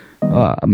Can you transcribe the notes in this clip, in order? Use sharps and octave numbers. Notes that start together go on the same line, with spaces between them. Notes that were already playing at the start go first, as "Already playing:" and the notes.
D#3 G3 B3 D#5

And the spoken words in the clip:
Ah,